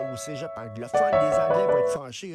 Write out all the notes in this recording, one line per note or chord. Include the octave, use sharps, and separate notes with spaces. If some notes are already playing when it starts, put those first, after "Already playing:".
Already playing: C#5 E5
D5 F#5
C#5 E5
C#5 E5
B4 D5
B4 D5